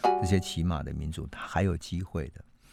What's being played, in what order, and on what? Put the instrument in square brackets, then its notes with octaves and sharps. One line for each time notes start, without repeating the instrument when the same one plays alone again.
[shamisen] G3 F#4 G#5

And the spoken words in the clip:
这些骑马的民族，他还有机会的。